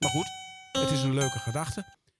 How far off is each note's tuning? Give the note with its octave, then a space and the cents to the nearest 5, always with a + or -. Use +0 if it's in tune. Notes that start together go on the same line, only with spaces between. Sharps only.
F#5 +35
C4 +30
G5 +10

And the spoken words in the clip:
Maar goed, het is een leuke gedachte.